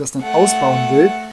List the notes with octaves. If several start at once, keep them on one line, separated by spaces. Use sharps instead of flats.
A3 F#5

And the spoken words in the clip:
das dann ausbauen will.